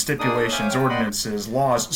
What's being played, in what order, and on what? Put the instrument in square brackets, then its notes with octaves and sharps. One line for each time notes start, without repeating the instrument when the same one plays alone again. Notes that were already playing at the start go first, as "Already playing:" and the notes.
[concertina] A#3 D4 D#4 G#4 D5 D#6
A4 C#5
C5 C#5 E5 F5 G#5 D6
G5
D5 D#5 F#5 B5 C6